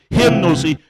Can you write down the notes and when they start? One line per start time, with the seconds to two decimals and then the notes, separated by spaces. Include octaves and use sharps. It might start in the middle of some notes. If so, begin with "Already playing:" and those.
0.19 C#2 C3 E3 E4